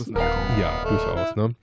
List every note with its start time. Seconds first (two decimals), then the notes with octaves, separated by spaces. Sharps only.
0.16 D#1 B3 A#4 F5
0.84 A3
1.17 E4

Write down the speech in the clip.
bisschen älter. Ja, durchaus, ne?